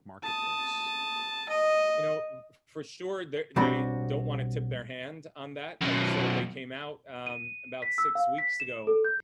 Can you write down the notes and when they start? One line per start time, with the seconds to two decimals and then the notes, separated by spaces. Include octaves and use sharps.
0.23 A5 D#6
1.49 D#5
3.56 B1 G3 C4 D4 F#4 B5
5.82 F#2 B2
7.27 D#7
7.82 B6
7.98 E6
8.15 F5
8.38 B6
8.60 E7
8.87 A4
9.05 G6